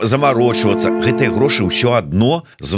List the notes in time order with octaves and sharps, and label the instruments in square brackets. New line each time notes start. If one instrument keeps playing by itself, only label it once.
[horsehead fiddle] A3 F4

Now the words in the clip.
замарочвацца гэтыя грошы ўсё адно з